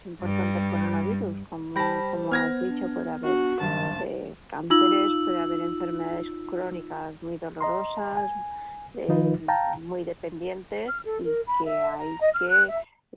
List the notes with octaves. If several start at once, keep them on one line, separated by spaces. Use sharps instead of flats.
G2 G3
G3 C5 G5 A5 B5 A#6
B3 F6 G#6 A#6
D4
D4 F#4
F#1 G2 D#3 A5
D#4 F4 E6 F#7
D#5 A#5 C6
G#5
D#3 F3 D#4 F4 B4
F5 G5 A5 A#5
F6
A4
A#4
B5
E5
A#5
D#5
F6
F#6
E5